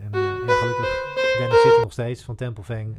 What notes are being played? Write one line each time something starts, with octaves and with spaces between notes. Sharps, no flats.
F#4
B4
C5
C5
A#4